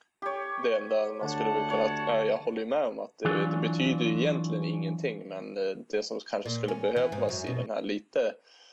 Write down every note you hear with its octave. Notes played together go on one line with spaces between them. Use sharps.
G4 C#5
D2 F#5 A5
C#5
E3 F#3 C#4 D4 F4
A#2
C#4
E3
G#2
F#2
B2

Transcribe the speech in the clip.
Det enda man skulle väl kunna... Jag håller ju med om att det, det betyder egentligen ingenting, men eh, det som kanske skulle behövas i den här lite